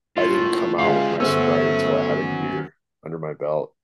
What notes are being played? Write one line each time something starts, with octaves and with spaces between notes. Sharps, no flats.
F#1 A2 F4
D2 C#3 G3 G#3 F4 G#4 F5
G1 F#3 A3 B3 C#4 C5 E6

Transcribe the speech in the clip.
I didn't come out with my sobriety till I had a year under my belt,